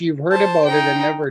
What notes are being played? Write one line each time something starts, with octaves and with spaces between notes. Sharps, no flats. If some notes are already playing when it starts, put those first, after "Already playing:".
C5 A5
D#4 G5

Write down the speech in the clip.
you've heard about it and never